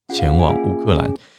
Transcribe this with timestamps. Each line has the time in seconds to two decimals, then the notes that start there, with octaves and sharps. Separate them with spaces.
0.09 C#4 F4 G#4 F#5
0.19 F5
0.29 F#5
0.39 G#5
0.49 A#3 C#4 F4 G#4
0.89 C#4 G#4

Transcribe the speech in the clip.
前往乌克兰